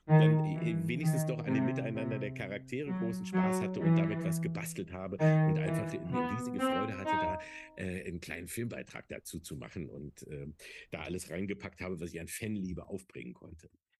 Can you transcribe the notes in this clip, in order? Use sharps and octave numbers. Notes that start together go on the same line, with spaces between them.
D#3
E3
D#3
C3
C3
F#3
F#3
E3
D#3
E3
B3
C4
D#4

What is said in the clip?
dann äh, wenigstens doch an dem Miteinander der Charaktere großen Spaß hatte und damit was gebastelt habe und einfach eine riesige Freude hatte, da äh, einen kleinen Filmbeitrag dazu zu machen und äh, da alles reingepackt habe, was ich an Fanliebe aufbringen konnte.